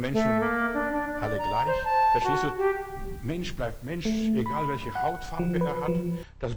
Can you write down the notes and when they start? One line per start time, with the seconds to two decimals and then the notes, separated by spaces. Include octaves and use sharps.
0.13 A3
0.40 A#3
0.74 D4
0.92 D4
1.12 D5
1.38 A#5
1.67 C5
1.85 A5
2.24 F#4
2.58 G4
4.05 A3
4.46 B5
4.95 F#5
5.39 F3
5.61 B4
5.88 F3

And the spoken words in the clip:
Menschen alle gleich. Verstehst du? Mensch bleibt Mensch, egal welche Hautfarbe er hat. Das